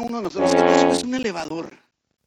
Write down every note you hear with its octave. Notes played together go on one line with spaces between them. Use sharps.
F2 C#4